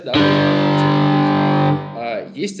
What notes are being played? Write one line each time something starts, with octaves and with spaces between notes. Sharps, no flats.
D3 G3